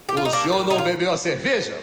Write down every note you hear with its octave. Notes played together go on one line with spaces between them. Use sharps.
G4
F4
D#4
G3 A#3 D4
A#2
A#2 D#4
F4